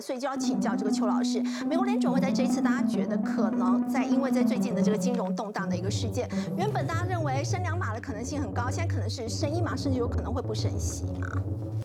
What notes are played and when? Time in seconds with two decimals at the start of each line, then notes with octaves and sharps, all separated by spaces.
0.36 C4
0.44 B3
0.54 G3
0.63 A3
0.73 C4
0.88 B3
1.61 C4
1.76 B3
2.07 F#3
2.18 G3
2.28 A3
2.39 B3
2.50 C4
2.64 B3
2.79 A3
2.93 G3
3.08 A3
3.23 B3
3.38 A3
3.53 B3
3.68 B3
3.82 B3
3.96 C4
4.12 B3
4.26 B3
4.41 A3
4.56 G3
4.71 F#3
4.82 G3
4.93 F#3
5.59 F#3
5.73 A2
5.88 G2
6.02 G2
6.32 G3
6.47 E3
6.61 C3
6.71 C3
6.81 A2
6.91 G2
7.01 A2
7.20 C3
7.35 A2
7.50 G2
8.09 F#2
8.24 F#2
8.38 F#2
8.53 G2
8.68 G2
9.27 G2
9.41 A2
9.56 G2
9.70 F#2
9.85 G2
9.95 F#2
10.05 E2
10.15 F#2
10.44 A2
10.59 G2
10.73 E2
10.88 F#2
11.03 F#2
11.18 F#2
11.32 G2
11.47 A2
11.62 A2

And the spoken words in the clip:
所以就要请教这个邱老师，美国联准会在这一次，大家觉得可能在因为在最近的这个金融动荡的一个事件，原本大家认为升两码的可能性很高，现在可能是升一码，甚至有可能会不。升息嘛？